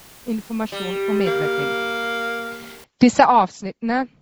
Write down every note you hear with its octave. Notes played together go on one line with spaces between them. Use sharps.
G3
A#3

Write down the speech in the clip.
informasjon og medvirkning. Disse avsnittene,